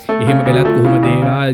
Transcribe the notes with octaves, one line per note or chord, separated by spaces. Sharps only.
A3
C#3
D2 F#4
A3 F4
C#3 E4
D2
C#3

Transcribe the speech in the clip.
එහෙම බෙලත් කොහොම දේවා?